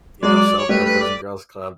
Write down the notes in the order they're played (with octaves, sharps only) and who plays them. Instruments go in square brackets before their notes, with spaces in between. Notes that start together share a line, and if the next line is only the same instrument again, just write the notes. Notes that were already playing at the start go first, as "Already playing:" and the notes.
[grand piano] F#3 G#3 [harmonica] D5
[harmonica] D5
D5
C#5
[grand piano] G3 A3 [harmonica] B4
[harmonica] B4
D5